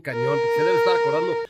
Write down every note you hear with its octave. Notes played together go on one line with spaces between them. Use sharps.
A#4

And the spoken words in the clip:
cañón, porque se debe estar acordando